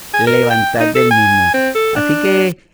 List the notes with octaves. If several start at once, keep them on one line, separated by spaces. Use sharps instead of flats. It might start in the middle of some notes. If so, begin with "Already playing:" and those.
G#5
A#4
G5
D#4
A4
G#5
C4
A4
D4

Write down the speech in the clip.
levantar del mismo. Así que